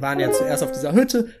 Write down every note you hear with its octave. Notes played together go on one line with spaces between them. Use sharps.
F#4
D#4
G#4
C5
C4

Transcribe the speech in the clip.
waren ja zuerst auf dieser Hütte,